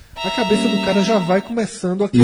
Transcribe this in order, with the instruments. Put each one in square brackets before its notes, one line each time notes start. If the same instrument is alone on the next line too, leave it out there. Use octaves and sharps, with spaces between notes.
[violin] E5 A#5
[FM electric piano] G3 A#3 C#4